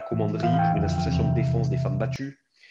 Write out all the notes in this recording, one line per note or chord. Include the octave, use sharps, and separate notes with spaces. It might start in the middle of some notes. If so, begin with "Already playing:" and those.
Already playing: E5
A2 E3
A2 E3 F5
F5
G5
F2 D3 F3 E5
E2 C3 E3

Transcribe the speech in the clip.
commanderie pour une association de défense des femmes battues.